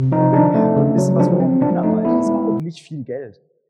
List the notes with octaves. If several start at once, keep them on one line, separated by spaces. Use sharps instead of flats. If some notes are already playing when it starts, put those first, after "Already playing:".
Already playing: C3
F3 D#4
D4
A3
C#3
F#3
F3 D4
C4
F3 D4
A3 D#4
B3 E4
G#3